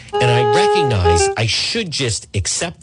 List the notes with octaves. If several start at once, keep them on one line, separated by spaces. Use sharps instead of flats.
G#4
G#4
G4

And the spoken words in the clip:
And I recognize I should just accept